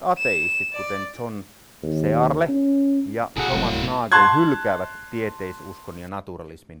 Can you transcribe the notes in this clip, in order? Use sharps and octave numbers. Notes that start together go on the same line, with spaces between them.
E7
D5
D#2
C#4
A#1 C3 E4 F#4 G#4 A4 F#5
F1 C2 A2 F#3
D1 G2
A5 C6 F#6 G#6